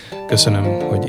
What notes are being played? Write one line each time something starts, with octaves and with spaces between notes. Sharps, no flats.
G3 A5
D#3
A#3
F3
D3